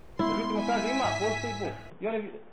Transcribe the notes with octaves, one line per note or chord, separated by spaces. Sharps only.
G#3 B3 E4 C6
E5 G#5 B6
G#2